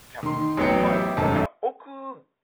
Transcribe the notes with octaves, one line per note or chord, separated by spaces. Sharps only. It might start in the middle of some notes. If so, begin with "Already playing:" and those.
D#3 C6
A1 F#3 B3 G5 C#7
E4 G4
G#1 F#2 A2 A5